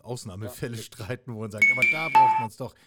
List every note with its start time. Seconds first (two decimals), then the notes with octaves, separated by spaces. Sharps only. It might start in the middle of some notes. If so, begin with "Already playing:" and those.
1.62 C#7
1.82 D7
2.15 A5